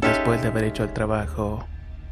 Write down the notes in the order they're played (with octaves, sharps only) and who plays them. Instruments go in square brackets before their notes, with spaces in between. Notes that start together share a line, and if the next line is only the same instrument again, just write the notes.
[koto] G#3 G4 A4 [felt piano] C#4 F6 [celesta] D#4 E5 B6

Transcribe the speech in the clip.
después de haber hecho el trabajo.